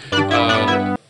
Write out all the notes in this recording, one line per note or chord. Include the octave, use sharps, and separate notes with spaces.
G2 D4 D5
E4 E5
B3 D4 D5
E4 E5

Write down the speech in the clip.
uh,